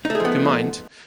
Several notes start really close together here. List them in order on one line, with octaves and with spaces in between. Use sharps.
D#4 A3 G#4 F3 B3